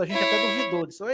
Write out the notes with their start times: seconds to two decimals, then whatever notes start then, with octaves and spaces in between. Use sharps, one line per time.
0.11 E4 C#5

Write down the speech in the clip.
A gente até duvidou disso.